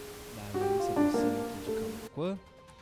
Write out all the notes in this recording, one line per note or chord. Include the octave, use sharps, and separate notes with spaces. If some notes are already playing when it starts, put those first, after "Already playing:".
Already playing: G#4
F#4
G4
F4
D4
A#3
A3